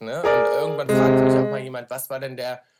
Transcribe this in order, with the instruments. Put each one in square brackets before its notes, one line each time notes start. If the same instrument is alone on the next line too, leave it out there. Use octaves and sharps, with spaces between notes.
[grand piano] G#4 A#4 D5
[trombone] C3 [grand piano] G#3